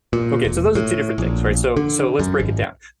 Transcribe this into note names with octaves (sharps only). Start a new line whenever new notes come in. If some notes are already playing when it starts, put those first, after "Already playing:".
A#2
E1
A2
A#1
D3
F#2
G#1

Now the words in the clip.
Okay, so those are two different things, right? So, so let's break it down.